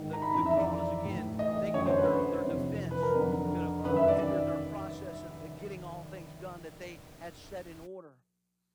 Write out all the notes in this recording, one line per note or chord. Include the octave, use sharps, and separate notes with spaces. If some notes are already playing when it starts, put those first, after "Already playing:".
Already playing: G#2 D#3
A#5
B5
F2 C#3 E3 A#5
E5
D5
A2 E3
D#5
F#2 D3 C#5
C5
B4
F2 C3 E3
B4
A#4
F2 D3
F#2 D#3 B4
E5
D5